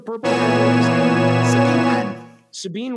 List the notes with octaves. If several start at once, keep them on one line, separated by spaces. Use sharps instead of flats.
A#2 E3 B3 C#5 G#5 E7